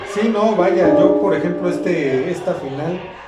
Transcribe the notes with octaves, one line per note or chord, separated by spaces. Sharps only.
F4
D4 D#4 G#4 D5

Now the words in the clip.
Sí, no, vaya, yo, por ejemplo, este, esta final